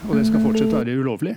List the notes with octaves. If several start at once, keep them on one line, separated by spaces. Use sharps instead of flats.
A3
A3
A4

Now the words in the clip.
Og det skal fortsette å være ulovlig.